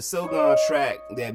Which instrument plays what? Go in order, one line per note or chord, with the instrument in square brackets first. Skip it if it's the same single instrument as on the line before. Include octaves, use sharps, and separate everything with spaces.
[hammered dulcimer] C#5 D#5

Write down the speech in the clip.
so gone track that